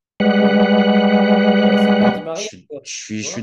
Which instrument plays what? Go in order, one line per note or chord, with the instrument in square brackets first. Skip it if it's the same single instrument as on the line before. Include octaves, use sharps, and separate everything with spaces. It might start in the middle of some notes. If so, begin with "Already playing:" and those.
[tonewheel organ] G3 G#3 B4 F#5